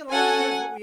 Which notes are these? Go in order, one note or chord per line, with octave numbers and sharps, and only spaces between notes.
C#4 F#4 A4 F#5 G#5